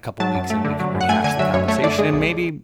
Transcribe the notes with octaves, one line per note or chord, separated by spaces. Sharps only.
F#3 A5
F#2
A3
D3
F#3
F#2
F#5
A3 G#5
D3 G#5
F#3 E5
F#2 C#5
A3 C#5
D3 D5
G#3 G#4
B1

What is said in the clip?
couple weeks and we can rehash the conversation. And maybe